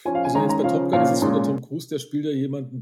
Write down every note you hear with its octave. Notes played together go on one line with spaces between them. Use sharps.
F3 C#4 G#5
F5
G#5
D#3 G#3 C#4 A#5
A#5
C#3 F3 C#4 F5
A#2 F3 A#3 C#4 F5
A#2 G#3 C#4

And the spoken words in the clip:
also jetzt bei Top Gun ist es so, der Tom Cruise, der spielt ja jemanden,